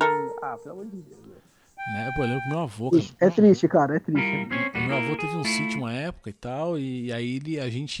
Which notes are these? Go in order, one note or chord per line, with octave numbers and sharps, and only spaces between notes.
A4 A#4
G5
G3 E4 F4 A#4
C4 C#4 C5 C#5
B1 E2 G3 B3 F#4
A#3 E4 A#4
G#4
A3 E4 F4